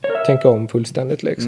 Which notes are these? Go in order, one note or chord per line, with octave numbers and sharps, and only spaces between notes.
C#5
A#4
E5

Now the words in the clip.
tänka om fullständigt liksom.